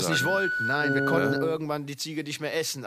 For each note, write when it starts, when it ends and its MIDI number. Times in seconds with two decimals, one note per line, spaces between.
0.12 1.40 90
0.81 1.58 49